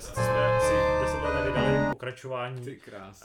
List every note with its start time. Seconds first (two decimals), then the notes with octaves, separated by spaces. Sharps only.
0.17 A#2 F#3 A4 C5 D5 G#5
0.62 D2 D#4 A5 D6
1.23 D4 B4 D#5
1.56 C#3 G#3 A3 B3 D4 A#5